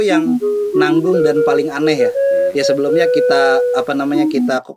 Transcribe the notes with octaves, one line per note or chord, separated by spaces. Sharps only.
D#4
B3
G#4
F#4
E4
F#4
B4
A#4
A#4
A#4
B4
C#5
C#5
A#4
B4
E4
D#4
B3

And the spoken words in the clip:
yang nanggung dan paling aneh ya Hmm. Ya sebelumnya kita apa namanya kita